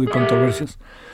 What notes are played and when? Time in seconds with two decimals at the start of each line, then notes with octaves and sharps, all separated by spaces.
0.07 G#4
0.11 D#5
0.14 E5
0.17 G4
0.21 A#4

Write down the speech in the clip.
de controversias,